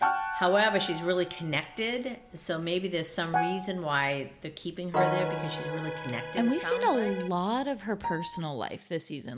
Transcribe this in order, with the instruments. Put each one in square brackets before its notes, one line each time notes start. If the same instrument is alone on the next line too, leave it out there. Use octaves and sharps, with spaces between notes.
[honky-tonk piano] F#5 G5 A5 C#6 F6 F#6
[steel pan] F#5 G#5
[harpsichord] D#3 C#4 [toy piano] F4 A4 F#5 [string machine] B4 G#5
[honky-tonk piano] A#5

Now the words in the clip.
However, she's really connected. So maybe there's some reason why they're keeping her there because she's really connected. And we've seen a like. lot of her personal life this season.